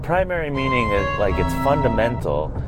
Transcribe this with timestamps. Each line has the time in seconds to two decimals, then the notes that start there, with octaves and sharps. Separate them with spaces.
0.56 C6
0.96 D2 C#5
1.30 D1 E3 C4 E5 A#5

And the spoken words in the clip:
primary meaning uh, like it's fundamental.